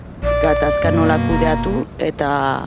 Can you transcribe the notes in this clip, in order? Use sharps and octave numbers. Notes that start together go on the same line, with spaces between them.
A#1 D5
F#2 B2 A#3
F#1 A#5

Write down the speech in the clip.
gatazka nola kudeatu eta